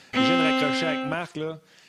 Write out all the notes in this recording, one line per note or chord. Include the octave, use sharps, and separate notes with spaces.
C4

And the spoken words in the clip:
Je viens de raccrocher avec Marc, là.